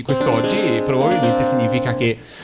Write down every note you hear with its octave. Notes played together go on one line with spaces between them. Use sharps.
C4
D4
C4
G#3
G#3
A#3
D4
C4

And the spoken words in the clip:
quest'oggi, probabilmente significa che